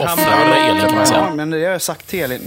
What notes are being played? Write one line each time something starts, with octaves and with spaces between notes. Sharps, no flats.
D#4